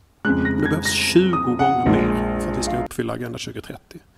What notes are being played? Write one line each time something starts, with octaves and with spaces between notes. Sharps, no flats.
F2 C#3 G#3 F#6
A#6
G#6
A#6
D#6
F#5
A#1 A#2 G#3
F5